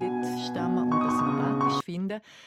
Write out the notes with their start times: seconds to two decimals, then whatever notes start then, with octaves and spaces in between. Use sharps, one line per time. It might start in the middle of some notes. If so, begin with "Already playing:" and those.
Already playing: B2 G#5
0.22 B3
0.56 B2
0.92 D#4 C#6
1.01 D#6
1.09 C#6
1.19 C#6
1.26 C#3 D#6
1.61 B3 C#6